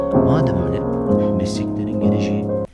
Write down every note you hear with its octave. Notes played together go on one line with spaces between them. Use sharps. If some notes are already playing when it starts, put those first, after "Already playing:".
Already playing: C#2 F3 C5 C#5
C#2 C3 F3 G#3 C5
C5
G#4
A#3
G#2 F3 G#3 C4
D#4
C4
G#2 F3 G#3 C#4
C5